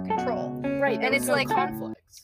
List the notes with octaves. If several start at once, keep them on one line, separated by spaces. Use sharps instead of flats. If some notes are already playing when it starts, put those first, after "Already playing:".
Already playing: F#2
A4
B2 F#4
C#2
C#4
A3
B2
C#2
A4
A2 F#4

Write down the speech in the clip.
control. right. And it's no like- conflict.